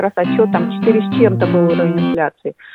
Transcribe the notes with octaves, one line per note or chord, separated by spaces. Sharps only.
G3 C4
G3 A#3
G3 A#3
A#2 C4
F3 C#4
F3 C4
C4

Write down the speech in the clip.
раз отчет, там 4 с чем-то был уровень инфляции.